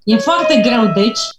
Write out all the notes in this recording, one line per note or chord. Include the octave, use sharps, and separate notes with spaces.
C#5
D#5
E5
E5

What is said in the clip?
E foarte greu, deci,